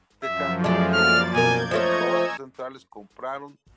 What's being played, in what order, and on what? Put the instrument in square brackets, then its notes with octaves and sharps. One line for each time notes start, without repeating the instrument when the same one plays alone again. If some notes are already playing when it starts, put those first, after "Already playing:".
[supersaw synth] F#2 F3 [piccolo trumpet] E5
[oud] G#3 A3 [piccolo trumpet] D5
[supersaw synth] A#3 D5 A6 [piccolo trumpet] F6
[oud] B2 A#4 [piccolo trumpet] G#5 [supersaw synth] G6 G#6
[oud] F3 A3 C#5 [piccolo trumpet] D#5 [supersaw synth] A#5 C#6 G#6
[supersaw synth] G#5 E6